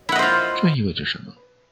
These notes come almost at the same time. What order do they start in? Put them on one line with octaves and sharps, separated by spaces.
E4 F#5 D#5 C5 F4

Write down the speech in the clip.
这意味着什么？